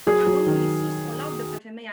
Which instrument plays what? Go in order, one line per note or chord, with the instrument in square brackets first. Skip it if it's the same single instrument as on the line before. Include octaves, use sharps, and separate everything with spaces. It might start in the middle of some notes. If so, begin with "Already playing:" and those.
[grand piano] F#3 [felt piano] G#4
[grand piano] F#3
D#3